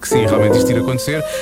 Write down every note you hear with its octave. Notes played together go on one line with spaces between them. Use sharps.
G#2 A4
C#5
G#2
C5
F2 B4
F2